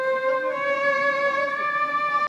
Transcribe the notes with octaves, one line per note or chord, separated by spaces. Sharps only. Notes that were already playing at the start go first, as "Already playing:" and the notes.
Already playing: C5
C#5
D5